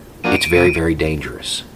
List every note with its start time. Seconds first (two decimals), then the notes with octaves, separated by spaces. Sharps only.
0.24 F3 A#3 D4 F#4 D#7
0.35 D7
0.46 D7
0.55 C3 F3 D#7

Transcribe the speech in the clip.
It's very, very dangerous.